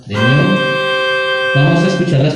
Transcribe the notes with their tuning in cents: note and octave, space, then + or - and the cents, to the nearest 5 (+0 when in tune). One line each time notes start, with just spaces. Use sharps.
G4 -25 C5 +0